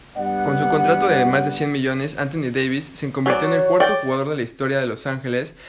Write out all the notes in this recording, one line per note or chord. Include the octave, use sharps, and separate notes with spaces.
G2 G3 B3 D5 F#5
F#3 D5 G#5
C#5
D5 G5